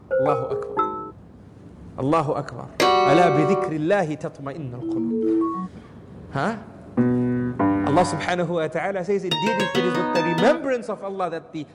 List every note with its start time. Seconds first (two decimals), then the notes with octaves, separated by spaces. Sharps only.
0.11 B4 C5
0.26 A#4 G5
0.50 G#4
0.77 D#4 F#4 E6
2.80 G3 F#4
4.82 E4
4.97 A#3
5.11 A4
5.22 E4
5.41 C#6
5.54 F#3
6.97 B2
7.59 G2
9.31 A#5
9.46 C5
9.60 C#5
9.75 B3
9.94 D#4
10.15 A5
10.38 B3